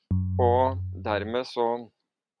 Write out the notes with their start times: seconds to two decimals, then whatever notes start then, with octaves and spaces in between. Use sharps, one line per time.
0.11 F#2